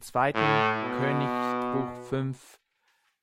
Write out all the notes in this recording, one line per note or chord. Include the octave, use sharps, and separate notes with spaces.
A2
B2